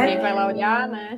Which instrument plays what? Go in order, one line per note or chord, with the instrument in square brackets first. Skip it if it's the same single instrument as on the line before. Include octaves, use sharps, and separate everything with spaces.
[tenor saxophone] A3 [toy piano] C#4 E4 G4 C#5 G5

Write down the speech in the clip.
Ninguém vai lá olhar, né?